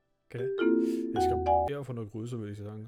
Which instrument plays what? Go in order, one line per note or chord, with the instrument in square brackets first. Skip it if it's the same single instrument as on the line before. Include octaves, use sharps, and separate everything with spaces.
[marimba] G4
A#3 C4 E4 F4 A4
E2 F#4 F#5
D5 F#5 G#5